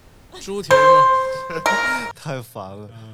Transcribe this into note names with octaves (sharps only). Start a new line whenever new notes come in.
C5
A#4